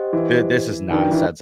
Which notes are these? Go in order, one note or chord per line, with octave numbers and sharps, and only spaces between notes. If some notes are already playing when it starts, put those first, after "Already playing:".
Already playing: G4 C5 D#5 F#5
E3
D#3 D4 F#4 B4 D5 G5
E3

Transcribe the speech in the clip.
th- this is nonsense.